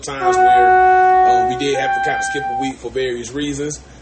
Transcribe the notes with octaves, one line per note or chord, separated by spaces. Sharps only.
F#4
G5